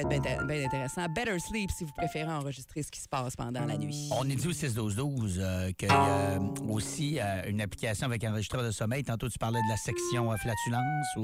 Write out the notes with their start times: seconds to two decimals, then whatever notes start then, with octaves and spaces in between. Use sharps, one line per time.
0.04 C#2
0.38 F6
0.64 A5
1.98 F5
3.59 D3
5.89 C#3 G3
9.54 A5
9.90 F4
10.33 G5
10.49 A#5
10.74 F#5